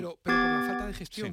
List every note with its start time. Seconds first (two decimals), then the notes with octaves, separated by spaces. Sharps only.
0.28 B3 G4 D6 G#6 A6